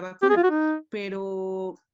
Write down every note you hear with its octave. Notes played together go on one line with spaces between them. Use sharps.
G4
G#4
F4
F#4
D#4